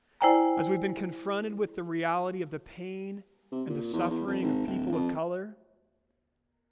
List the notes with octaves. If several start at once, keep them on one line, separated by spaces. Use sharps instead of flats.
E4 C5 D5 G5 G#5 A#5
C3
A#2
E2
E2
F2
G#1
D1
F2